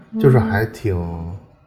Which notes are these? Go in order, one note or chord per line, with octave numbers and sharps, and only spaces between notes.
A3